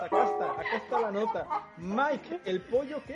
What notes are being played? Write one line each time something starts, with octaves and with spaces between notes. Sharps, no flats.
F4 G#4 D5 F#5 G5